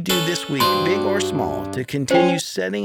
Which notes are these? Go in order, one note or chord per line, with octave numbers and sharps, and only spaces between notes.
C#4 A4 B4
G2 F#4 B4 C5 C6
C#4 F4 C5 G5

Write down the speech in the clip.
do this week, big or small, to continue setting